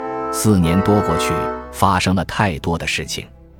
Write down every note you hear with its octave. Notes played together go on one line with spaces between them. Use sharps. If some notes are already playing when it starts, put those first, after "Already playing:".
Already playing: C4 E4 A4
B3 D#4 F#4 A4
A#5
B5
C#6
B5
C6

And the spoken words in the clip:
四年多过去，发生了太多的事情。